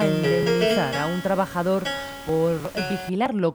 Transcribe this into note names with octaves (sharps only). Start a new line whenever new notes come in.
D#3
C#3
A#3
A3
A#3
C#4
C#4
F#3